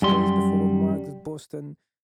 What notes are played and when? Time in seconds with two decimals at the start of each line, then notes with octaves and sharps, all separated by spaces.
0.02 F#2 G3 C6